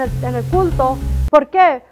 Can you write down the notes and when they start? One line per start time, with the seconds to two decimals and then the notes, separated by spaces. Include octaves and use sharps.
0.05 F2 C3
0.53 D2
0.71 C#3
1.01 C2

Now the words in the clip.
en el, culto. ¿Por qué?